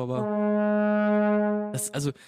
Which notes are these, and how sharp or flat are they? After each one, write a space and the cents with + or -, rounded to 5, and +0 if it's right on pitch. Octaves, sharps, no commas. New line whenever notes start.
G#3 +15